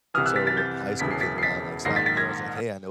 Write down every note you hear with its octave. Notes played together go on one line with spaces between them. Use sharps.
C2 C3 E3 D#6 F6
E6 F#6
A6 B6
A6 B6
G6 A6
E1 D2 C#3 E3 B6
C7
A6 B6
C7
A6 B6
A#1 G#2 D#3 A#6 C7
A6 B6
A6 B6
G#6 A#6